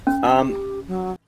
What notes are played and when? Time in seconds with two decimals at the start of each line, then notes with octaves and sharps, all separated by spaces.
0.07 C#4
0.45 G4
0.88 F#3